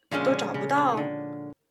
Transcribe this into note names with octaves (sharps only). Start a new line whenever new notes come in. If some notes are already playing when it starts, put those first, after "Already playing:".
A#2 D3 F3 G#3 C#4
C#3
D3
C#3
D3 D#3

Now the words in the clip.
都找不到。